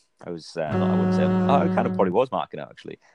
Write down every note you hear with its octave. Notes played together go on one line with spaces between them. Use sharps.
G#2 F#3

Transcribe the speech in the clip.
I was uh, not. I wouldn't say. I kind of probably was marking out actually.